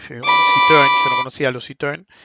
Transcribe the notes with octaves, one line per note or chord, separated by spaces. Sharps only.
B5 D6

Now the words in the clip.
un Citroën, yo no conocía los Citroën,